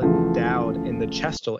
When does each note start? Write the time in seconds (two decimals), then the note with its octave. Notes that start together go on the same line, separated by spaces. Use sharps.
0.01 E2 C#3 F3 A3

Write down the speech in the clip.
endowed in the chestal